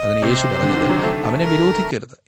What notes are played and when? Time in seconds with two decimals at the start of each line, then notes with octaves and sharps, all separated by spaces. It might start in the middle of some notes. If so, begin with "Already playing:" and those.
Already playing: D#5
0.22 C3 C5
0.63 D3
0.77 D#3
0.89 F#3
1.03 A3
1.43 A#4